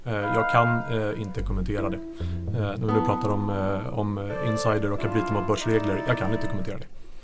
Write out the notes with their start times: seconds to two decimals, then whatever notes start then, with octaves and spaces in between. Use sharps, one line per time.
0.21 D#4 B4 F5
1.38 F#1
1.78 E4
2.20 F2
2.47 G#2
2.89 B3 E4 A5 D#6
4.29 A4 C5 D5
4.98 D4 E4 F4
5.61 D#4 E4 D5